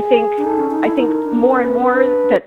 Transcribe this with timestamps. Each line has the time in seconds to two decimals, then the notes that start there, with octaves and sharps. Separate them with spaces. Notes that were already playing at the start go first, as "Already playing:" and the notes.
Already playing: G#4
0.37 D4
0.44 D#4 A4
0.58 C#4
0.71 D#4
0.84 E4
0.97 D#4 A#4
1.24 D4
1.51 C#4 B4
1.65 C4
1.78 C#4
1.91 D4